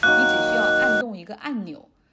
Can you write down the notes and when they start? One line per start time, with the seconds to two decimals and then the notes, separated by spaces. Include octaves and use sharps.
0.03 D#3 F#3 A#3 F#6